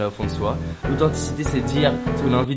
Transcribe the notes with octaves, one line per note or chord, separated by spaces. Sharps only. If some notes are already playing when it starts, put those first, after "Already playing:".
E1 E2 D3 G4
E1 E2 D3 F#4
D4
E1 E2 D3 C#4
C#4
B3
E1 E2 D3 A3
C#3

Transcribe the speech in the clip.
a au fond de soi. L'authenticité, c'est dire ce qu'on a envie